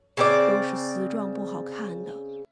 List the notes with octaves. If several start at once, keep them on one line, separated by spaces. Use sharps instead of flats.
C#3 C4 D5